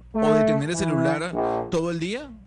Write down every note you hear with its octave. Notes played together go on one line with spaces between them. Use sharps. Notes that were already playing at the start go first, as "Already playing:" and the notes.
A3
E3
A#1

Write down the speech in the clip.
¿O de tener el celular todo el día?